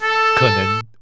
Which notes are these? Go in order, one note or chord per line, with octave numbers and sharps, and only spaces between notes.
A4